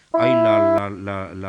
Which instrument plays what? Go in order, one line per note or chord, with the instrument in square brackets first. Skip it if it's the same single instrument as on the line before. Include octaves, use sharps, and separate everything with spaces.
[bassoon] E4